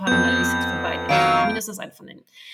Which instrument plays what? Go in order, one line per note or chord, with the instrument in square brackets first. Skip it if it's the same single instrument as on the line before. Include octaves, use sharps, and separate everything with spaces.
[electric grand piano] F2 B3 [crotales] G6
[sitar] D#3 F#3 [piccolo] F5 [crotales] D7